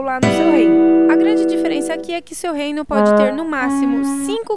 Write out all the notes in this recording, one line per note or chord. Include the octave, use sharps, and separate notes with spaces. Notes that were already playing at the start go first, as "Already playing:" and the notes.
G3 B3 E4 F#5
G#3
C#4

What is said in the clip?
lá no seu reino. A grande diferença aqui é que seu reino pode ter no máximo 5